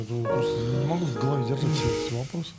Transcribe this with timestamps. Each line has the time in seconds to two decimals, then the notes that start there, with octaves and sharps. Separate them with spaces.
0.25 C#5
0.29 G#1 A#4
0.73 G#1
1.15 A#3 G#4
1.59 D#3
1.77 A#4
1.89 G#4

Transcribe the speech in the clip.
а то Просто не могу в голове держать все эти вопросы.